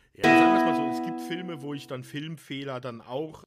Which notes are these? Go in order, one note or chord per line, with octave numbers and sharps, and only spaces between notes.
B3 E4 D#5 E5